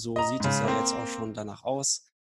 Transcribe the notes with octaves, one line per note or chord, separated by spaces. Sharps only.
D#5 A#5
G#2 C#3
A#3 C4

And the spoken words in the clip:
So sieht es ja jetzt auch schon danach aus